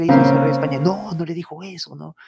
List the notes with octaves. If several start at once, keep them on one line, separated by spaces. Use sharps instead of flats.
C#3 A#3 C4 C#4